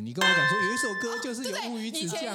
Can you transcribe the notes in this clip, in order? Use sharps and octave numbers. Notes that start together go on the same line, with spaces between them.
C5 A6